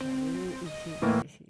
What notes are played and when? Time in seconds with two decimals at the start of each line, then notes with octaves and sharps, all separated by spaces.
0.01 C4
0.66 D#5
1.02 A2 E3 A#3